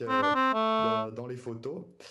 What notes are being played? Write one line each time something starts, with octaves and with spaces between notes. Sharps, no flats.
C4
D4
C4
A3